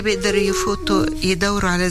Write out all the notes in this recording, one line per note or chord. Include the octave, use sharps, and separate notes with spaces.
A#4
G#4
F#4
F#4
D#4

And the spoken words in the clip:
بيقدروا يفوتوا يدوروا على